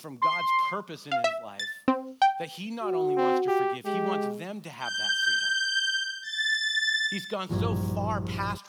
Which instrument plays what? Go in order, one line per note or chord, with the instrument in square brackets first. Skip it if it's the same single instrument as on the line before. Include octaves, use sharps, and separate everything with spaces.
[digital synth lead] C6
[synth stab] F5
E5
A6
C4
G5
[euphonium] F#4
[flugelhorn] C4
G4
[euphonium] G#3 [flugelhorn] G4
[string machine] G6
A6
[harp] E1 A#1 G2 G#6